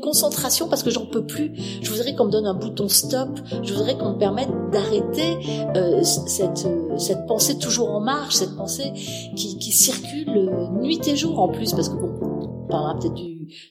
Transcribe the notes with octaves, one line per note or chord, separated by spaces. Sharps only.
A2 G3 A#3
F2 D4
D3 A3 C4
F2 D4
D3 A3 D4
A#1 E4
A#2 G3 A#3 E4
A#1 F4
A#2 G3 A#3 E4
F2 D4
C3 E3 A3 C4
F2 C4
C3 E3 A3 D4
A#1 D4
A#2 G3 A#3 C4
A#1 D4
A#2 G3 A#3 E4
G1 D4
C4
G2 F3 A#3 D4
G1 G4
A4
G2 F3 A#3 A#4
A#4
D2 C5
D3 A3
E5
D2 D5
E5
D3 A3 F5
F5
F2
D3 F3 A#3 E5
F2 D5
D3 F3 A#3 F5
E2 E5
D5
D3 F3 C5
E2 D5
D3 F3 A#4
E2 A4
D3 G3 A#3 A#4
E2 E5
D3 G3 A#3 E5
A#1 E5
A2 E3 G3
A#1
A2 E3 G3
A#1 F5
A2 G3 A#3 E5
D5
A#1 C5
A2 G3 A#3 D5
F1 C5
F2 D3 G3
F1 A#4
F4
F2 D3 G3 G4
E1 A4
D2 D3 F3 A3
E1
D2 D3 F3 A3
E1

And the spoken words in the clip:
concentration parce que j'en peux plus. Je voudrais qu'on me donne un bouton stop. Je voudrais qu'on me permette d'arrêter euh, cette cette pensée toujours en marche cette pensée qui qui, circule euh, nuit et jour en plus, parce que bon, on parlera peut-être du,